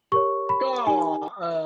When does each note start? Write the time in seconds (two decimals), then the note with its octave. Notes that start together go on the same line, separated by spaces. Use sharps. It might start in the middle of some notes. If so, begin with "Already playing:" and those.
0.12 G4 A#4 C#5 C#6
0.49 B5
0.87 D#4 G4 A#4 G#5